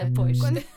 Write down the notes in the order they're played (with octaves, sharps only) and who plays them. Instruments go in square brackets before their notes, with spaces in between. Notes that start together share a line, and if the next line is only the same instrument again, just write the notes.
[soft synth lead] B2